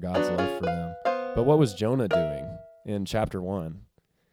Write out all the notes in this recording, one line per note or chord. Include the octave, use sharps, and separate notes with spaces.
F#3 B3 D4 F#4
C#4 F4 G#4
B4 F5
B3 C5 F5
A#4 E5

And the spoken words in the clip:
God's love for them. But what was Jonah doing in chapter 1?